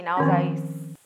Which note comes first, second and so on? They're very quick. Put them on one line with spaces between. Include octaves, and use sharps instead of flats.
C#4 D#3 C4 F3